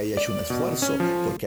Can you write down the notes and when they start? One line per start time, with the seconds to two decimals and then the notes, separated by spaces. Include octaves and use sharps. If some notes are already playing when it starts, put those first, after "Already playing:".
0.17 D5
0.50 B2
0.82 C#4
1.00 F3